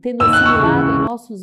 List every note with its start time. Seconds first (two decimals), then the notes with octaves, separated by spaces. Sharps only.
0.20 D#2 E6
0.33 F#6
0.45 C#6 E6
0.60 C#3 E3